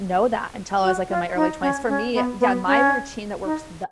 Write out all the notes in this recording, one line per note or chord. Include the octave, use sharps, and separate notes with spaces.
F#4
F4
D#4
C#4
C#4
B3
B3
C#4
D#4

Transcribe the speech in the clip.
know that until i was like in my early 20s for me yeah my routine that works the